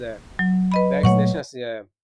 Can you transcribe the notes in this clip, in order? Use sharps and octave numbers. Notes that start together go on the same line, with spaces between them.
F#3
B4 D#5 B5
A#2 F#3 A3 C#5 F#5 C#6